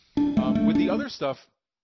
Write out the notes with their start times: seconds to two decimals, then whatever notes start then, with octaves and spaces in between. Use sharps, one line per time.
0.17 D4
0.37 A3
0.55 A3
0.75 D4